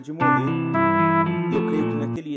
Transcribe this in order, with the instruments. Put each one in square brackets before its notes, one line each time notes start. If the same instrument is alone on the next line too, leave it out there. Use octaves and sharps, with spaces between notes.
[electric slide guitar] C3 [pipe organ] D4
[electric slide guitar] E3
[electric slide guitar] G2 [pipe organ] E4
[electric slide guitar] E3
F3
A3
A#2